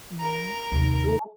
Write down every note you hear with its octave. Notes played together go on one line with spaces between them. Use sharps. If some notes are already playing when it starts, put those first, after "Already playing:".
A#4 A#5
D#2 C3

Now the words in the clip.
Mhm. So